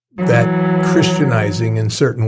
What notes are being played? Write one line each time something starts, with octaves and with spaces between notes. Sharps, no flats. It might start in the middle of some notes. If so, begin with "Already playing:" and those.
E3 F#3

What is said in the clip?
that Christianizing in certain